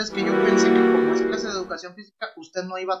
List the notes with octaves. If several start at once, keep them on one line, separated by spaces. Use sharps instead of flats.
E3 G3 A#3 F#4